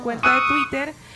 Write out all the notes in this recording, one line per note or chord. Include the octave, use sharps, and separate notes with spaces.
C#6 D#6 E6 F#6 D#7